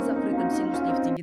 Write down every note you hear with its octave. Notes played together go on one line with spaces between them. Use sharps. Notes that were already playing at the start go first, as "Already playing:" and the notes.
Already playing: A#3 C4 C#4 D#4
C4 D#4
F4
D#4 F#4
D#4
C#4 F4
C#4 F4
C4 D#4